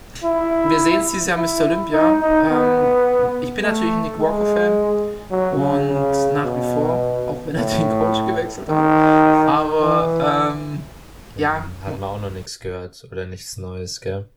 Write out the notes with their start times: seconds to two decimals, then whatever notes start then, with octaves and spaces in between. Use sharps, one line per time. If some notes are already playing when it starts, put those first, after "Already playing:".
0.24 E4
1.37 E4
1.93 D#4
2.21 D#4
2.49 B3
3.62 A3
4.19 G#3
5.31 F#3
5.59 C#3
5.87 C#3
6.44 B2
7.56 A2
8.69 D#3
9.82 E3